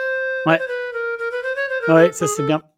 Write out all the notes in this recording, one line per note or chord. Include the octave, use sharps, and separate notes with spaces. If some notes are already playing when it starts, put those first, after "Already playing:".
Already playing: C5
C#5
C5
B4
A#4
A#4
B4
C5
C#5
C5
A#4
A4
G#4
A4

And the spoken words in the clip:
Ouais. Ouais, ça c'est bien.